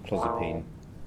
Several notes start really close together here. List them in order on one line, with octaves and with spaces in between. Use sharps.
E3 A3 A#2